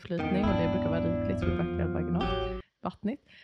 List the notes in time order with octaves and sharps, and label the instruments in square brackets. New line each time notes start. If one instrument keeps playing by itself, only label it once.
[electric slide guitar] E2 B3 G5 [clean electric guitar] D#3
[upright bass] G1 G#2 [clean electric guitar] D4 E4
[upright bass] F2 [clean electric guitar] F3
[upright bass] A1 [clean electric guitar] F#3 G4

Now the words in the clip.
flytning och det brukar vara rikligt vid bakteriell vaginos. Vattnigt.